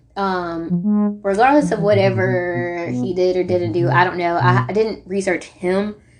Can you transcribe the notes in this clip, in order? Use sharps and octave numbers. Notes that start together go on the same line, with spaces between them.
F3
G#3
F3
E3
A2
B2
A2
B2
B2
B2
G#2
A2
C3
B2